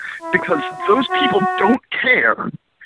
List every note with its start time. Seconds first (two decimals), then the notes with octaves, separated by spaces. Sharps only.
0.22 E4
0.51 F#4
0.80 F4
1.10 F#4
1.38 F#4